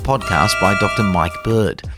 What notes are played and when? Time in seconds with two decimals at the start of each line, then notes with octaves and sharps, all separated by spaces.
0.21 D#5 E5 D6 F6